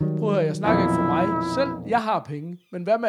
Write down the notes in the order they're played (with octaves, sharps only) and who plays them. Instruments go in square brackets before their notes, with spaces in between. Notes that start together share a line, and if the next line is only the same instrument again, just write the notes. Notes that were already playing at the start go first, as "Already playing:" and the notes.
[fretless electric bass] D#3 F#3 G3
[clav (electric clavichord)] B1 F2 A#2 [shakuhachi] E4